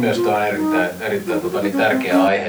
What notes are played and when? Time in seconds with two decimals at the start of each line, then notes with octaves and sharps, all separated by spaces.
0.15 F4
0.54 D#4
1.27 F4
1.33 D#4
1.42 F4
1.52 F#4
1.62 D#4
1.72 C#4
1.91 C4
2.11 C#4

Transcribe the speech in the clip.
mielestä on erittäin, erittäin tota, niin tärkeä aihe